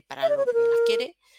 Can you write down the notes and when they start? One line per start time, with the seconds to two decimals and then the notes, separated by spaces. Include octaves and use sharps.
0.22 E5
0.29 D5
0.37 C#5
0.46 B4
0.54 A#4